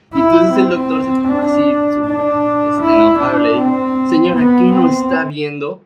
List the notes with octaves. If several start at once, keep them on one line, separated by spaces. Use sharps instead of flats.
E4
C4
D4
D4
E4
D4
C4
B3
C4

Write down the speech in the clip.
Y entonces el doctor se paró así, súper este, enojado, y le dijo, señora, ¿qué no está viendo?